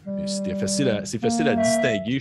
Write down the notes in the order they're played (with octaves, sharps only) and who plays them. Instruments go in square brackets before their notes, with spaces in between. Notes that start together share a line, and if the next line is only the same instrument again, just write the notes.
[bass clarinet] G3
A#3
[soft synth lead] E5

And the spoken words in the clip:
C'est facile à distinguer